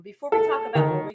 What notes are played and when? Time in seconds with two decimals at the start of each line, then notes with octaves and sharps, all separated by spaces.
0.32 A4
0.75 D#3